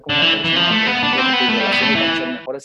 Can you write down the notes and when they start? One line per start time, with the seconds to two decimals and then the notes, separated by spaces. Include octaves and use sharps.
0.10 D3
0.22 E3
0.45 E3
0.56 F3
0.71 A3
0.87 B3
1.03 D4
1.13 B3
1.17 C4
1.33 B3
1.49 A3
1.60 G3
1.72 B3
1.82 A3
1.95 E3